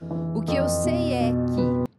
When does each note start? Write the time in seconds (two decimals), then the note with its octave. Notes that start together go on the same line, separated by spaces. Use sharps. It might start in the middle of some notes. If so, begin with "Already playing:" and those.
Already playing: F2 E3
0.10 E3
0.48 F2
0.84 B2
1.21 B2
1.58 B2 B4